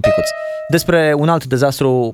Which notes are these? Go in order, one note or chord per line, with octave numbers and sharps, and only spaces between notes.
D#5 E5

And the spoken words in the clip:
picuț. Despre un alt dezastru